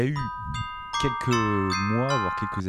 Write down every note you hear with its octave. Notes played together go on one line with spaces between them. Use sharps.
B5 D#6 G6
D#6 G6 C7 F7
A#5 D6 G6 C7
C6 E6 A6 C#7 E7
D#6 G6 C7 D#7
G#5 C6 F6 A6